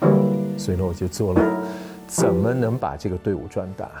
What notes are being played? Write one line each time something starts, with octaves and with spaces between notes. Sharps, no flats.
D3 E3 F#3 G3 A#3 E4
F#3 A3 D#4 E4 A#4
E3 F3 G4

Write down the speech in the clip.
所以呢，我就做了怎么能把这个队伍壮大。